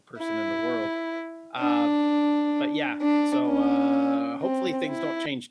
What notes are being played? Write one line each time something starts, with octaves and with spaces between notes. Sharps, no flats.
E4
D4
D4
C#4
C4
E4